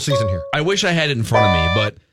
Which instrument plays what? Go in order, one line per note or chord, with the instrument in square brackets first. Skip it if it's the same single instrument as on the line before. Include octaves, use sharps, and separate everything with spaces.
[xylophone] C#5 C#6
[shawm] D5 [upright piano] D#5 F#5 B5